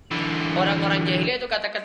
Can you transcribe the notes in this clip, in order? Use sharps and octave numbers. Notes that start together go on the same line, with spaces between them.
D3 E3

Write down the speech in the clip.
Orang-orang jahiliyah itu katakan